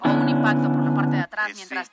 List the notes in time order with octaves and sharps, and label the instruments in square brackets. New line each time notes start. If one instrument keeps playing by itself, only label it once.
[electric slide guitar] D3 B3 C#4 D4 E4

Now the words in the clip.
O un impacto por la parte de atrás Eh, mientras sí.